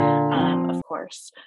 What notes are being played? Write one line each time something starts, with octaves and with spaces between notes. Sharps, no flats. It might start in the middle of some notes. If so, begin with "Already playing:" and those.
Already playing: A#2 D3
F3 C4